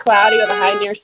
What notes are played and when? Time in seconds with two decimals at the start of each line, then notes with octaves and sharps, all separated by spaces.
0.11 F#5
0.49 G#4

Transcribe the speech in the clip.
cloudy with a high near